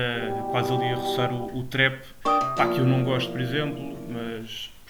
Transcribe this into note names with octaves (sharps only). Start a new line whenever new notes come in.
B2 E3 G3 G4
D4 A#4 G5 C#6 D#6
C3
E2 F3 A#3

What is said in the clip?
quase ali a roçar o, o trap pá, que eu não gosto, por exemplo, mas